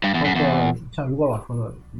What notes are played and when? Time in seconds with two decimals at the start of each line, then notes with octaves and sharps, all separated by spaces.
0.04 G2
0.14 E2
0.25 F#2
0.35 E2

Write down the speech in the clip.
包括像于果老说的，